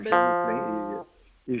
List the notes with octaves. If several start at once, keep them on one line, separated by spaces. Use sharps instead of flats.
F3